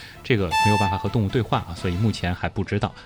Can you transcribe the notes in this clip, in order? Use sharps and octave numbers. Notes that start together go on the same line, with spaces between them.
A5